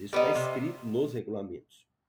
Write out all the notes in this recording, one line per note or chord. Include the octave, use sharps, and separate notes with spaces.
G3 B3 D#4
C3